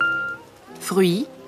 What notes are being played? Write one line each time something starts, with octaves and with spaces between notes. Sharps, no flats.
F6